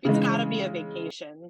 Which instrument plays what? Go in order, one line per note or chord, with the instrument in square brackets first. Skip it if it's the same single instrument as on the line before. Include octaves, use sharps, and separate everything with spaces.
[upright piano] C#3 E3 G#3